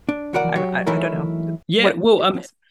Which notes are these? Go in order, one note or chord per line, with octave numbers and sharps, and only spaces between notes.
D4
C#2 E3 F#4 A#4 D5 F#5
F#3 F#4 G4
E3 F#3 A3 D#4 E4 A#4